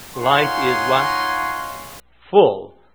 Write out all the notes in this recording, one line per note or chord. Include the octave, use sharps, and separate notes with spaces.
D#4 F4 C#5 F#5 G#5 C6